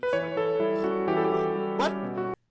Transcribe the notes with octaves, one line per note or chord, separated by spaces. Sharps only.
B4
E3 C#5
E3 A4
G3 E4
C#4 F#4
E3 G4
A4
G4
E3
G3
C#4
B2
F#4